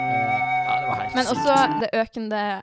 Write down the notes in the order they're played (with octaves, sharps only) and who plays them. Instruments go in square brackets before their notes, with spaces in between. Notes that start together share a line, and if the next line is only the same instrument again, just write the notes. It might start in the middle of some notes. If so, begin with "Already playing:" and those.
Already playing: [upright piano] C3 [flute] F#5
[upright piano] D3 [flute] A5
[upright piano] D3
D#3